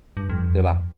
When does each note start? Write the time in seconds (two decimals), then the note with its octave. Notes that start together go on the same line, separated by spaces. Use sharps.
0.17 G2
0.30 F2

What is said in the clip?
对吧？